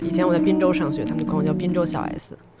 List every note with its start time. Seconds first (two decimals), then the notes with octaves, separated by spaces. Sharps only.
0.02 F#3 E4
0.14 D#4
0.23 D4
0.38 D#4
0.44 D4
0.65 D4
0.85 D4
1.06 A#3
1.27 F#3
1.47 D#3
1.68 F#3 D#4
1.89 D4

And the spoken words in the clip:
以前我在滨州上学，他们就管我叫滨州小 S，